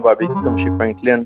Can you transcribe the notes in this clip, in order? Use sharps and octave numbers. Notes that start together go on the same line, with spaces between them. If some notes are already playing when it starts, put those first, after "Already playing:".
F3
C3
G3
F#2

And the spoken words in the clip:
barbecue comme chez Franklin.